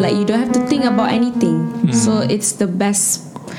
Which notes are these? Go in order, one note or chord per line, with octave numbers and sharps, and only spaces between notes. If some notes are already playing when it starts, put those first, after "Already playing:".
Already playing: G#3
B3
B3
A#3
A#3